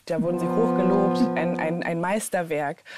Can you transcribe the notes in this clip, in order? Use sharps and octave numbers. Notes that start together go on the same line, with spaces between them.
F3 B3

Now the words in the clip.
Da wurden sie hochgelobt, ein, ein, ein Meisterwerk.